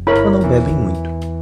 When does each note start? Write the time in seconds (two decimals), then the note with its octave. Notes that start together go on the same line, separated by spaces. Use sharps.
0.07 E4 A#4 C#5 B5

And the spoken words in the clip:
ou não bebem muito.